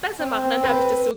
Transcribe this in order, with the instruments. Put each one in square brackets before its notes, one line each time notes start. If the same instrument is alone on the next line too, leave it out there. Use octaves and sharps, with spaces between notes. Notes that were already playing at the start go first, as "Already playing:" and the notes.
[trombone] C4
[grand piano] B4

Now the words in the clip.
besser machen. Dann habe ich das so